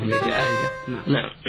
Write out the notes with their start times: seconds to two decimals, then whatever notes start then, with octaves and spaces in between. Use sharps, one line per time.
0.12 C#5
0.21 G4
0.30 D#5
0.38 C5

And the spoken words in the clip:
في بيت عائشة. نعم. نعم.